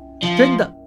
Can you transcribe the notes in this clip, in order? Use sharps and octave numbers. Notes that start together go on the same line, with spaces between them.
F3